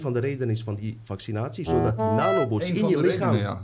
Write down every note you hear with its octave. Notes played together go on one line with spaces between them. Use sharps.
E2
A3
E5